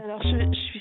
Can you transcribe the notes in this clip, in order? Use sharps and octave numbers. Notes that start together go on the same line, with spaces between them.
E2
F2